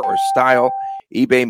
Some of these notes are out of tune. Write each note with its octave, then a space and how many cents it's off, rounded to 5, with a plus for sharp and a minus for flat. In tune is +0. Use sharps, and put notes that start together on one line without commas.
G5 -5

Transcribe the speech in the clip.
or style, eBay